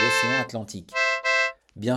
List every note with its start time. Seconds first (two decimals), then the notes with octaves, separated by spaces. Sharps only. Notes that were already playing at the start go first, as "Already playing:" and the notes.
Already playing: A4 C5
0.94 C5 E5
1.24 C5 E5